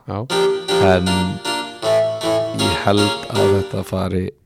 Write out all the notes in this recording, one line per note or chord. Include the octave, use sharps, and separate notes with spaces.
F3 A#3 D4 G4
F3 A#3 D4 G4
A#3 D4 F4
A#3 D4 F4
A2 E3 A3
A2 E3 A3
A#3 C#4 F4 G#4
A#3 C#4 F4 G#4
G3 A#3 D4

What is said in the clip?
Já, En ég held að þetta fari